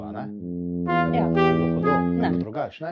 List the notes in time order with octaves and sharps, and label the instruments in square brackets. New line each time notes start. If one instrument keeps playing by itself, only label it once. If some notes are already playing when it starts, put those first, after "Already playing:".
Already playing: [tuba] G#2
F2
[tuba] E2 [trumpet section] F4
[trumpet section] G4
[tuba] F2 [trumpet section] G#4